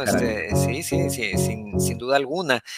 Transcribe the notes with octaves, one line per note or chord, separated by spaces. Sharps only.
E2 B2 G#3 C#4 E4
F#2 C#3 F#3 C#4
F#2 C#3 F#3 C#4
F#2 C#3 F#3
F#2 C#3 F#3